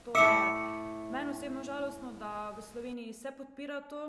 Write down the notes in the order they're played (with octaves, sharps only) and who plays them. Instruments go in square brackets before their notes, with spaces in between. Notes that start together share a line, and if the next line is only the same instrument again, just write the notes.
[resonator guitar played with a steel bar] A2 E5 [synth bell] D6 C#7